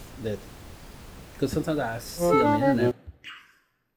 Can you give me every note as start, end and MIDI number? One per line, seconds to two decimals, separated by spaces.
2.18 2.30 53
2.30 2.41 69
2.43 2.56 62
2.61 2.71 61
2.76 2.89 47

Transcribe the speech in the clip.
that because sometimes I see on the internet